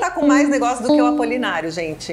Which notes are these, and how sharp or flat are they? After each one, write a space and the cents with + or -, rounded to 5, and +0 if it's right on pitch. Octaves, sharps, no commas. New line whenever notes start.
D4 -20
D4 +25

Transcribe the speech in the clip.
tá com mais negócio do que o Apolinário, gente.